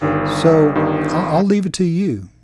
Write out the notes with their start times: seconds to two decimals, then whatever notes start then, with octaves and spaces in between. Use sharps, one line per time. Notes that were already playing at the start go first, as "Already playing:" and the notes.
Already playing: G1 G2 D#3
0.75 G1 G2 D#3